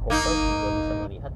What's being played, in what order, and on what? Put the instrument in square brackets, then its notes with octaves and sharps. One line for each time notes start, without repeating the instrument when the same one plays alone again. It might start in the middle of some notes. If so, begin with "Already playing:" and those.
[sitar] A#3 D#4